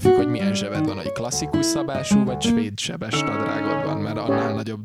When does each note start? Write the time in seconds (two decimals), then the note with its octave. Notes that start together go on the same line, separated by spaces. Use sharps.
0.05 F#4
0.19 D4
0.39 G3
0.75 D#3
0.87 A#4
1.05 C#5
1.32 D2
1.54 E4
1.95 D#5
2.11 G#3
2.27 D2
2.44 A#3
3.13 D3 C#4 D#4 E6 C#7
4.28 C#3 B3 C#4 G4 A4 C#5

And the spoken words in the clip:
függ, hogy milyen zsebed van, hogy klasszikus szabású, vagy svéd zsebes nadrágod van, mert annál nagyobb